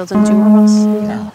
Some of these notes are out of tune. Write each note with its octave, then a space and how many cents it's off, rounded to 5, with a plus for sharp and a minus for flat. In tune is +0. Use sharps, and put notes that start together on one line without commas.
G#3 +30